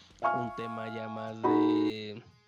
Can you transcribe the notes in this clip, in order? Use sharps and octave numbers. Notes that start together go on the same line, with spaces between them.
E5 F5 G#5 C#6 F6
D#4 F#4 G#4 B5